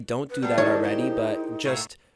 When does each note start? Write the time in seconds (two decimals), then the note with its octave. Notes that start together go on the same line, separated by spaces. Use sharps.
0.30 B4
0.42 G3 B3 D4 A4
0.58 D#4 E4 G#4 A#4 C#5
0.84 G4 C5
1.65 A2 A#3 E5